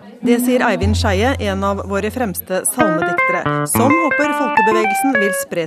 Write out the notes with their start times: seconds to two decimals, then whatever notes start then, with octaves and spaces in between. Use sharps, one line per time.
0.25 B3
0.82 F2
2.80 D#4
3.02 F4
3.18 C5
3.46 D3
3.75 A2
3.90 C5
4.11 C5
4.24 D4
4.57 A5
4.72 F4
4.84 G5
5.15 C#5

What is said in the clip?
Det sier Eivind Skeie, en av våre fremste salmediktere, som håper folkebevegelsen vil spre